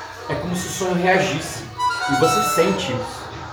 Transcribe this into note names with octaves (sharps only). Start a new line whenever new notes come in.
B5
F6
F#5
F#5
E6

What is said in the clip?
é como se o sonho reagisse. E você sente isso.